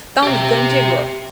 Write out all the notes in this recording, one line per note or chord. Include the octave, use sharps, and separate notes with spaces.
G4 E5